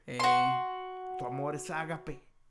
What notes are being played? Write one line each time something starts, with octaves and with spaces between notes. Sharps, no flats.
F#4 C6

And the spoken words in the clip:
Eh. Tu amor es ágape.